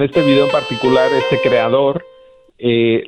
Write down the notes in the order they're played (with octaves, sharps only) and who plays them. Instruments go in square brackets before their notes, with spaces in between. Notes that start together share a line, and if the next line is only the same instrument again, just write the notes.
[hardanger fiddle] C5
A4
A#4
C5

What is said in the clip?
este video en particular, este creador eh,